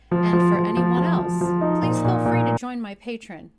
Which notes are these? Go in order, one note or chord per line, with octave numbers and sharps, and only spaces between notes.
F3
F3
F3
F3
F3
F3
F3
D#4
A#2
A#2
A#2